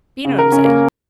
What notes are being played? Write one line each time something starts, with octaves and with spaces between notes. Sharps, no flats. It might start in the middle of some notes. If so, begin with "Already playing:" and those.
C#3
A#4
C#3 C#4
A#3